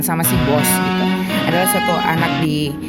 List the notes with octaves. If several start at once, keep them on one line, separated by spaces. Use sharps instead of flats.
B2
F#3
C2 D#4
G#4
C#3 F4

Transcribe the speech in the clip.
sama si bos gitu. Adalah satu anak di